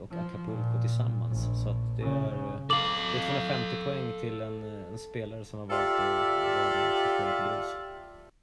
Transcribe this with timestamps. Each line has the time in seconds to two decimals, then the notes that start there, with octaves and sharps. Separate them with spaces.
0.10 F3
0.47 A#2
1.30 A#1
2.00 C#3
2.70 A4 F5 D6 F#7
5.71 F4 G4 A4 D5 E5